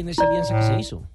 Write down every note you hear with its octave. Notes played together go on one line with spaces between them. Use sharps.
E4 D5
A2